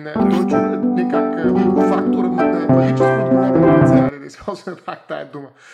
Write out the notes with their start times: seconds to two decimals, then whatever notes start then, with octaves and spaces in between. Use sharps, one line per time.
0.15 A3
0.19 G3 B3
0.51 D4 A4 E5 G5
0.83 B3
1.13 D4 A4 E5 G5
1.44 F#3 B3
1.55 G3
1.66 F#3
1.76 D4 A4 E5 G5
2.07 B3
2.38 D4 A4 E5 G5
2.69 C3 C4
3.00 E4 G4 C5
3.31 C4
3.55 E3
3.63 D3 E4 G4 C5
3.81 C3
3.93 C4